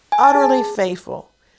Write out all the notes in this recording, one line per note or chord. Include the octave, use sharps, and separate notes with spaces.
G#5
A5
G#4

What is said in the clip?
utterly faithful,